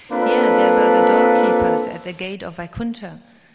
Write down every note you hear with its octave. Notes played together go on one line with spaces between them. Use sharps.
A#3 C4 D4 F4 A4 B4